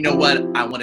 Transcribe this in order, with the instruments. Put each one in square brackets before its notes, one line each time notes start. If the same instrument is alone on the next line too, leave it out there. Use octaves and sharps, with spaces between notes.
[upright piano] F3 C4 E4 G4